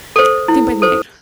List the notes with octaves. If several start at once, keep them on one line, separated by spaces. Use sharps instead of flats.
A4 C5
E4
A4 C5